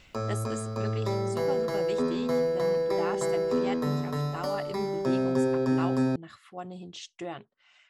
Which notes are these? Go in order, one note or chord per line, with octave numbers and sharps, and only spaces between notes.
A2
A2
A2
G3
E3
E3
E2
E3
E3
G3
E3
E2
D3
D3
D4
G3
C3
C3
C3
C3